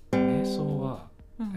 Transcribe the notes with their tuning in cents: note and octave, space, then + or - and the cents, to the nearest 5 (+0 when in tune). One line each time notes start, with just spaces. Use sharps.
G3 +15 C4 -45